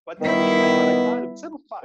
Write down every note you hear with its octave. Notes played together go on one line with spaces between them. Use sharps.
D#3 G3 B3 E4